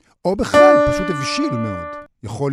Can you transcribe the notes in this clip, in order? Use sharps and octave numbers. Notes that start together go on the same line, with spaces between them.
D4